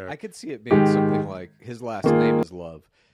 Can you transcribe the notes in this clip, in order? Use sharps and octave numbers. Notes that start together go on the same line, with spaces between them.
G#2 D#3 G#3 D#4 G4
D#3 A#3 F4 G#4